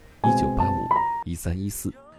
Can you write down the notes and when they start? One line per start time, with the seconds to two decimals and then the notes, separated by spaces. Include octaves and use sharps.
0.24 B2 G#3 C4 G#5
0.60 A5
0.91 B5
0.96 A#5